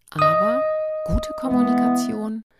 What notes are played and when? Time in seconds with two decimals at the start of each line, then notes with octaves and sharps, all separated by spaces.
0.19 D#5 D#6
1.46 E3 G#3 B3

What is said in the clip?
Aber gute Kommunikation